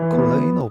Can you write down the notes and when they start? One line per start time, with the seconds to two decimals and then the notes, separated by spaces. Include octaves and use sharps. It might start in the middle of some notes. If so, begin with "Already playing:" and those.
Already playing: E3
0.12 B3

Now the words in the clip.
kolejną